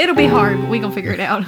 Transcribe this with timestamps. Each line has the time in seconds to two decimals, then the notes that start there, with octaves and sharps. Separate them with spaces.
0.16 E2
0.23 C3
0.31 E2
0.38 C3